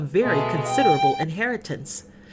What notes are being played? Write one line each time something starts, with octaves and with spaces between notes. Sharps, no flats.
B2 G#3 A3
G5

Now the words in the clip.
very considerable inheritance.